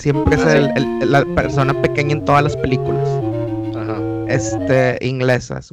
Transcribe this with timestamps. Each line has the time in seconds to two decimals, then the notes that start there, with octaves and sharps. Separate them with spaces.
0.14 D#4 A4
0.25 C#4 F#4
0.31 A4
0.35 C4 A#4
0.46 A#3 C#5
0.62 D#5
0.77 F4
1.26 F3
1.41 C3 D#4
1.52 C#3
1.58 F4
1.63 C3
1.73 C3
1.96 A#2
2.05 A2
2.21 F#2
2.36 A#2 F#4
2.47 A4
2.53 C3 A#4
2.68 C#3 F#4
2.85 F4
3.00 A4
3.10 F#4
3.21 A2 F4
3.31 A#2 D#4
3.47 A2 D#4
3.63 D#4
3.74 F4
3.85 A4
3.95 A2 A#4
4.28 C5
4.43 C#5
4.51 A2
4.59 F#2 D#5
4.74 F5